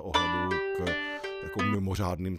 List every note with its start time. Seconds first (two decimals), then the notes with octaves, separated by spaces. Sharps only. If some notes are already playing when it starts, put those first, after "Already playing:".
0.14 D4 B5 D6
0.51 G4
0.87 D4
1.24 G4
1.59 B3